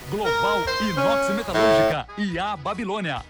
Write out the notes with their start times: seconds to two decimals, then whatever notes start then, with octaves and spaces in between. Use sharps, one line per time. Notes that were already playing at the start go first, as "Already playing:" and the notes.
0.25 A#4
0.65 C5
0.97 C#4
1.53 A2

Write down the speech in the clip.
Global Inox Metalúrgica e a Babilônia.